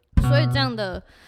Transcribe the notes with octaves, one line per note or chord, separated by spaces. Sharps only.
C#3
B2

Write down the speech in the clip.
所以这样的